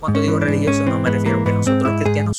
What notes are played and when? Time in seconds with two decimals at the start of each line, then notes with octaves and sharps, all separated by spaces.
0.08 G#2
0.15 C#4
0.28 E3
0.41 D4
0.48 G#2
0.67 G#2 C#4
0.86 E3 C4
1.06 G#2 B3
1.26 E3 A#3
1.46 G#2 B3
1.66 G#2 C4
1.85 G#2 E4
2.05 G#2 G#4